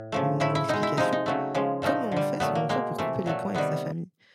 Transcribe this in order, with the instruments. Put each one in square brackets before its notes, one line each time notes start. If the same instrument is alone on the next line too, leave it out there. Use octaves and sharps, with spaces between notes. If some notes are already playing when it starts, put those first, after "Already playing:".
Already playing: [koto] A2
C#3 F3 A3
A2 F3 A3 E4
E4
B2 G#3 D#4
E4
C3 F3 G#3 D#4
D#4
C#3 F#3 A3
C#3 F3 G#3
A#2 F3 A3 D#4
D3 G3
A#2 F#3 A3 B3
A#3
B2 G#3 A#3
C3 E3 A3
A#2 F#3 A3
C3 D#3 G3 B3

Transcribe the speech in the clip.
mon explication, comment on fait selon toi pour couper les points avec sa famille?